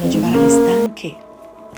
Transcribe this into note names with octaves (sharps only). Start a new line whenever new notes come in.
F2
G#2
A#2
C#3 A#3